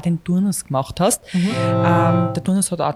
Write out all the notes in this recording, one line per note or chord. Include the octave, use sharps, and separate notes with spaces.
A2 C3 F3 C4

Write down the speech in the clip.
den Turnus gemacht hast. Mhm. Ähm, der Turnus hat auch